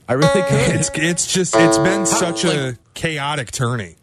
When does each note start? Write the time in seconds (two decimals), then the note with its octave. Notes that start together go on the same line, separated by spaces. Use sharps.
0.22 C#4
1.54 A2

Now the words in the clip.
I really could. It's it's just it's been How- such a like- chaotic tourney.